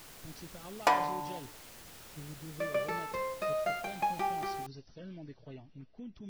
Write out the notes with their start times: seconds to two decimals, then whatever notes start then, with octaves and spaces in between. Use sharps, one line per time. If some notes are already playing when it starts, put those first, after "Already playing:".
0.87 D3 F#5 B5
2.60 D5
2.74 D5
2.88 A4
3.14 C5
3.42 D#5
3.66 F5
3.84 G5
4.02 G#5
4.19 G4
4.43 G4